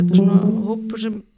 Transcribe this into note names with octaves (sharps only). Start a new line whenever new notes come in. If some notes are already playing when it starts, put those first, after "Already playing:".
Already playing: F3
F#3
G3
G#3
A3